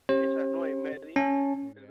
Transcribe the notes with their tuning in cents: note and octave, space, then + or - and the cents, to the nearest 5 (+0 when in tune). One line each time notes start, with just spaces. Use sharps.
C#4 -35 G4 +0 C5 +45
C#4 +0 A5 +0